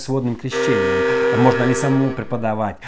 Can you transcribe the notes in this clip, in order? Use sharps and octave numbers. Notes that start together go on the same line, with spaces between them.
C3 A#4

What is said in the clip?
с водным крещением, можно ли самому преподавать,